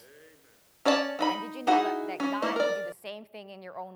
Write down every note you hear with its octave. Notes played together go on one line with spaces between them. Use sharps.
C#4 C#5 D5 F5 A5
D4 D#4 B5
D#4 E4 F#4 G#4 F#5
C#4
A3 A#3 E4
A#4 D5